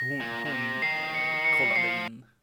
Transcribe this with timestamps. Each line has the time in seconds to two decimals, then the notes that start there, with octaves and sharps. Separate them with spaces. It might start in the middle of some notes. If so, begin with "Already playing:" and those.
Already playing: A#6
0.20 A#2
0.45 A#2
0.52 C3
0.82 D#3 C7
1.14 C#7
1.44 C#7
1.64 G3
1.76 F3 C7